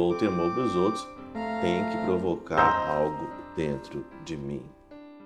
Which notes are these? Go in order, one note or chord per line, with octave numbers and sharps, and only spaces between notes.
C4 D6
A3 F5 A#5
C5 D#5 A#5 E6 G6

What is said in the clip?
ou temor para os outros tem que provocar algo dentro de mim.